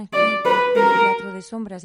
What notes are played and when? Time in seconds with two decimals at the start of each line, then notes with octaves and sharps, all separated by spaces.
0.13 D5
0.45 B4
0.76 A#4